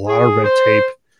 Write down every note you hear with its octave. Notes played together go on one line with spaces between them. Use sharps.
G#4
C5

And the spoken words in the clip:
lot of red tape